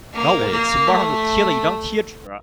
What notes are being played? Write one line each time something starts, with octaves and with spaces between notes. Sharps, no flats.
A#3
A#3
A3